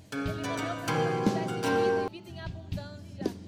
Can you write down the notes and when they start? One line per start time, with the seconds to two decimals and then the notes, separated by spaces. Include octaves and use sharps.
0.12 C#3
0.44 B4 D5 F#5
0.57 D#4 F#5
0.88 B2 D#3 F3 G3 G#5 C6
1.48 F5 F#5
1.63 F#2 G3 A#3 F4 A#4 C5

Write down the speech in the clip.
Ele morreu para que você tivesse vida e vida em abundância.